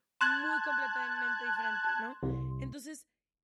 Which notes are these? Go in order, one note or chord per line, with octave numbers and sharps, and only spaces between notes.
A5 C6 F#6 G#6
C2